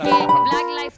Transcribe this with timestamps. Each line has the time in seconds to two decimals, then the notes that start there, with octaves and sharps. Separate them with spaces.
0.02 D4 G4 B4
0.11 B5
0.20 A#5
0.29 B5
0.51 F4 A#4